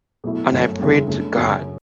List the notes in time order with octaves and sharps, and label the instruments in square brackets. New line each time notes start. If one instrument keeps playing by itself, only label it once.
[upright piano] B2 F#3 A3 E4
G1 F#2 F#3 A3
F#1 E2 D3 G3
F#2 D3 A3
F#1 F#2 D3 F#3